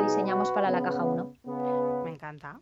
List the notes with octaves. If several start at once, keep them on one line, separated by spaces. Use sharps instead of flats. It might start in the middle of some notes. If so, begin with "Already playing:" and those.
Already playing: B2 F#3 B3 D#4 G#4
F#4 B4
C#3 B3
C#3 B3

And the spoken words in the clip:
diseñamos para la caja 1. Me encanta.